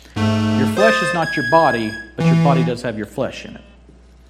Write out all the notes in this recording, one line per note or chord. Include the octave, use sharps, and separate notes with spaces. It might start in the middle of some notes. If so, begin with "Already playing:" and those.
G#2 A3
C5 D#6 A6
G#6
E3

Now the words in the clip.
Your flesh is not your body, but your body does have your flesh in it.